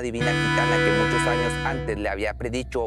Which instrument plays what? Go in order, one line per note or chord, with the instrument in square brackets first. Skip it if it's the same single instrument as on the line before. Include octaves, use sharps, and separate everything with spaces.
[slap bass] D3 [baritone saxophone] B3 [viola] E4 B4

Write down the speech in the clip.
divina gitana que muchos años antes le había predicho